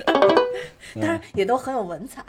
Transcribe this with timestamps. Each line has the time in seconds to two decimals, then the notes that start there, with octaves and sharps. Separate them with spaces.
0.07 E4
0.15 C#4
0.22 G3
0.29 E4
0.37 B4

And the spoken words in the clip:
但是也都很有文采。